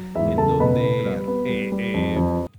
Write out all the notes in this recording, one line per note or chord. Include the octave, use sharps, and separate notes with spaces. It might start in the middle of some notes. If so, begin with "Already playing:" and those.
Already playing: F#3
E2 E4 E5
C#3 A4 A5
B2 B4 B5
B3
G3
B3
G3
G3
F2
F2